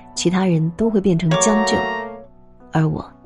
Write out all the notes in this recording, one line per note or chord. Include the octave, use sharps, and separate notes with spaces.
F#3 A3 A#3 C#5 A#5 D6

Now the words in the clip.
其他人都会变成将就，而我